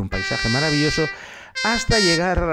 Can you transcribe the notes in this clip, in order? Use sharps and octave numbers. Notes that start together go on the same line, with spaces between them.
G4
C5
A#4